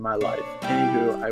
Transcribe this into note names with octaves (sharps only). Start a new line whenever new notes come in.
D4 C#5
G3 E4 G4